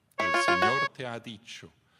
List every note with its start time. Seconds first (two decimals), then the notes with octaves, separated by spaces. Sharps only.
0.19 E4 C#5
0.34 F4
0.48 F4
0.62 F#4